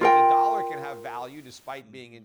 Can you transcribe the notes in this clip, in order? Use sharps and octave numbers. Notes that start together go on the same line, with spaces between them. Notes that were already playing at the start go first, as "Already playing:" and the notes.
F4 A#4 G5